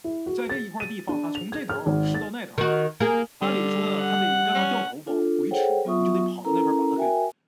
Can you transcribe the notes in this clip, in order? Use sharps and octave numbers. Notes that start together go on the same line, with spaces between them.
E4
F#4
A6
D#7
D4
F7
G#6
F6
G#1
A6
D#3 F#4
A#3 G#4
D3 G3
F#5
C#4
D4 F4 A4
G#4 A4 C5 C#5 F#5 G5
F#3 B3 F4 E5 C#6 D#6
C#4 E4 A4 A#4 A#5
F#4 A#4 E5 G5 G#5